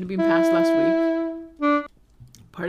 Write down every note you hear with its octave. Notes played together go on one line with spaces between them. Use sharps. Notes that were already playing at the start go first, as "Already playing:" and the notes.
E4
D4